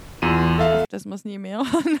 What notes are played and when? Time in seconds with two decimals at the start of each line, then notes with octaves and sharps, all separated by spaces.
0.22 E2 F4 D#7
0.58 A4 E5 F5